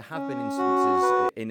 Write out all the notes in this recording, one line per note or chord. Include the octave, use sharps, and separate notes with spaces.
C#4
F#4
B4